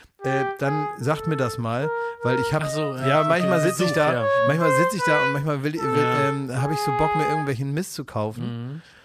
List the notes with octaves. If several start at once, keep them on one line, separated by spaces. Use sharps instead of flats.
G4
G#4
A4
A#4
A#4
D#5
E5
D#5
D5
C#5
C5
B4
A4
G#4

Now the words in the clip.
äh, dann sagt mir das mal, weil ich habe, so, ja, ja, okay, manchmal sitze ich da, ja. manchmal sitze ich da und manchmal will, will Ja. ähm, habe ich so Bock, mir irgendwelchen Mist zu kaufen.